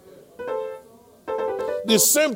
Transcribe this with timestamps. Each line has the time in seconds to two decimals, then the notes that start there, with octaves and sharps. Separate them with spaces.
0.39 B4
0.48 A4 C5
1.28 A4 C5
1.38 A4 C5
1.48 G4 B4
1.59 A4 C5
1.68 B4 D5
1.88 A4 C5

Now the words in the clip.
The same